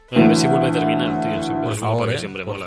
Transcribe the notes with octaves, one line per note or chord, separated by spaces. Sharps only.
D2 A2 E3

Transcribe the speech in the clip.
Oye, a ver si vuelve terminal, tío. Sí, Por es un favor, que eh, siempre por mola.